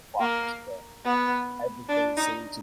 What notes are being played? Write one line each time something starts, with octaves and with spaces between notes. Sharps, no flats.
A#3
B3
D4
D#4